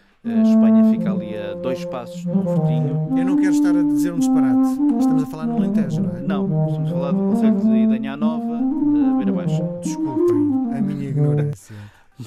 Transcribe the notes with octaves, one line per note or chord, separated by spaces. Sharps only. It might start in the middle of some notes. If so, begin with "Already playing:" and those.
A#3
A3
F3
G3
F3
F3
G3
F3
D#3
D3
D#3
C4
D4
C4
D4
A#3
C4
A#3
G3
A3
F3
D#3
G3
F3
G3
D#3
D#3
F3
G3
A#3
A3
G3
A3
A3
A#3
C4
D#4
D4
C4
G3
F3
D#3
F3
D#4
D#4
F4
D4
C4
A#3
G3
D#3
D3